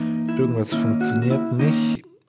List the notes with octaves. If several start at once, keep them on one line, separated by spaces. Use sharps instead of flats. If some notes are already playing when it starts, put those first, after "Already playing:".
Already playing: E3 A#3 D#4
E4
D#3 A#3 C#4 E4
F#4
F#4
E4
D#3 A#3 C#4 D#4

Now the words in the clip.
Irgendwas funktioniert nicht